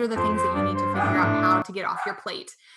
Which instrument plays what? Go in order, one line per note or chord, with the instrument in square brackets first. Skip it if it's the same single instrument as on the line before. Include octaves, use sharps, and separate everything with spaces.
[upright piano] F2 [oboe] C5
[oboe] C5
[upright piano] G2 [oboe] D5
[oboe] C5
[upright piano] G2 [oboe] D4
[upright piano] A2
B2
A2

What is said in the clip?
are the things that you need to figure out how to get off your plate.